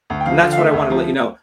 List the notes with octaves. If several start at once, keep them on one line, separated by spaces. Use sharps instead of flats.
D2
G5
F3 F5
D3
F5
A3 E5
D2
F3